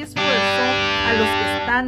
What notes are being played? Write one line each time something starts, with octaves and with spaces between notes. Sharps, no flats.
D4 G4